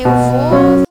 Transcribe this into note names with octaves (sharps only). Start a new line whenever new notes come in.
B2
F#3 C#4